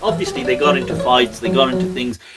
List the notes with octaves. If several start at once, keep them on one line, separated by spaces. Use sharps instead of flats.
E3 A4
G4
B3
D4
F#3 A4
B4
A1
C#5
A2
F#3
F#3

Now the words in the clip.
Obviously, they got into fights, they got into things.